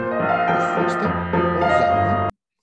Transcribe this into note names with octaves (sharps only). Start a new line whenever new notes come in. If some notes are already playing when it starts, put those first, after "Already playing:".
Already playing: A#2 C5
D#5
A#1
F5
F3 G5
F3
F2
F3
F3 F5
D#5
F5
G1